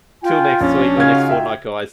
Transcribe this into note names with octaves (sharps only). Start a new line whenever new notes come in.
F4 G5 G#5
A#1 C#4 D4
C#3 D#4 F4 F#4 F5 G#6
E5 G5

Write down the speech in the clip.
Till next week or next fortnight, guys.